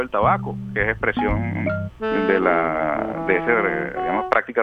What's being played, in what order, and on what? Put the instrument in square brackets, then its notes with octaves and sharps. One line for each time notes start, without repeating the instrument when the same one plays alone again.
[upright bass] B2 G3
A1
A1
[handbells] B3 G#5
[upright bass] G2 E3
[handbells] D#5 F6
[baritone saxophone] A3
E2
D#3
A2
E3
F3
F#4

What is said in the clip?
el tabaco, que es expresión de la de esa digamos práctica